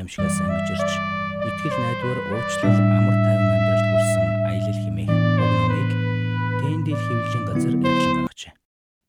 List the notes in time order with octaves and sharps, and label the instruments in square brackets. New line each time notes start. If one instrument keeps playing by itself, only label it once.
[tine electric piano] G2 E3 G3 [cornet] D5
[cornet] E5
D5
D5
C5
B4
D5
[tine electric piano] A2 G3 D4 [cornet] E5
[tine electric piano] A2 E3 B3 D4 [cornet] D5
[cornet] C5
B4
D5
[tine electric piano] D3 F#3 B3 E4
[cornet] C5